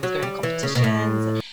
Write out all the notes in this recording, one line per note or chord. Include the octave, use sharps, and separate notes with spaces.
F#3
G3
E3
C#3
B2
A2